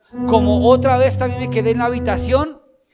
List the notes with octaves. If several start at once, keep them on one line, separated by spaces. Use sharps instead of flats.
F2 C3 B3
G2
F2 C3 B3
E2 C3 B3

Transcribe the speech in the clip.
como otra vez también me quedé en la habitación